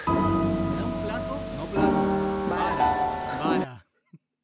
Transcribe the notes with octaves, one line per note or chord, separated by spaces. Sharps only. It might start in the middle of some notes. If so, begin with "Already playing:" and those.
G1 F#2 E3 B5 D#6
D#2 D#3 G3 D#4
A5
B5
F#5 A5
F#3 B3 D#4